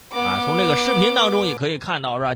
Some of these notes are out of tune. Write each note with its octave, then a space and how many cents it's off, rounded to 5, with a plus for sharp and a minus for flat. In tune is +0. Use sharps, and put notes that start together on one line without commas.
B3 -25 D6 +15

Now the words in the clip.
啊。从这个视频当中也可以看到，是吧？